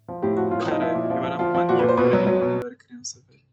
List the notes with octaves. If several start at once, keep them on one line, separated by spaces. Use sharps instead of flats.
F3
A2 G4
F3 F#4
A2 F4
F4
F3
D#4
F3 E4
A#2
F3
F3
F3 F4
F3
A#2 F#4
B4
A#2
C5
B2 B4
F#3
F#3
B2